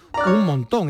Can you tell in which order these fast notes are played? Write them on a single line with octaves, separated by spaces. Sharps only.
A#5 D5 F#6 F6 C#5